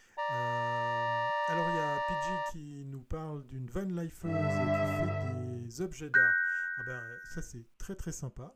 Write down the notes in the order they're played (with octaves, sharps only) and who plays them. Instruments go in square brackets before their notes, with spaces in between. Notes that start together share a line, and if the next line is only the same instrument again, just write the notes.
[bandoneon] D5 A#5
[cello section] G2 D3 E5
[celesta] F#6 G6 A#6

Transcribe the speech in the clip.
Euh, alors il y a PG qui nous parle d'une van lifeuse qui fait des objets d'art. Ah ben ça c'est très très sympa.